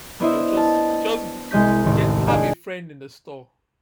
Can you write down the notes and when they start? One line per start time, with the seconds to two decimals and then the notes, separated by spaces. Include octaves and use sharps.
0.20 B3 D4 E4 C5 D#5 E5
0.57 A5 F6
1.51 C2 G#3 D#5 G6 B6
1.84 A1 D#2
2.27 D4 D#4 G#4